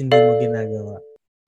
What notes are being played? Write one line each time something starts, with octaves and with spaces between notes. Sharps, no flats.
A4 D5 F5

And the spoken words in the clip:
hindi mo ginagawa.